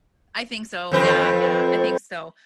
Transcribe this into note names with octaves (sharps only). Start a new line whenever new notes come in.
F2 C4 B4